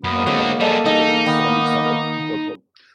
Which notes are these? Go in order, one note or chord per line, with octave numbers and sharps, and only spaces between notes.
F#2 A#3 B3
D3 F#3 G#3 C4 F#4
G3 G#4 A4 D#5
E2 G3 D#4 D#5
D#3 B3